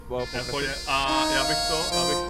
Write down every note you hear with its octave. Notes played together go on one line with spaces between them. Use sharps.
F4
D#4 C#5
F5
F3 G5